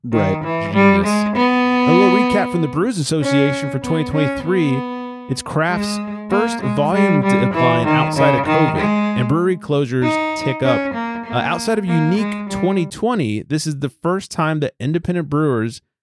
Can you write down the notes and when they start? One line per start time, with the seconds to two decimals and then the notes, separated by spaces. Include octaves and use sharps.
0.13 D#3
0.44 E3
0.74 G3
1.05 G#3
1.36 B3
3.21 C#4
3.83 B3
4.14 C#4
4.45 B3
5.70 G#3
6.31 A#3
6.62 G#3
6.93 G3
7.24 G3
7.54 E3
7.85 D#3
8.16 C#3
8.47 D#3
8.78 G#3
10.02 D#4
10.64 C#4
10.94 A#3
11.25 A#3
11.88 A#3
12.18 G#3
12.49 G3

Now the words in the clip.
Right. Genius. A little recap from the Brewers Association for 2023. It's craft's first volume decline outside of COVID, and brewery closures tick up. Uh, outside of unique 2020, this is the first time that independent brewers